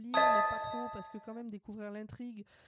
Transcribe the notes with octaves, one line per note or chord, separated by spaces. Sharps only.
D#5 A5 D#6 G#6 B6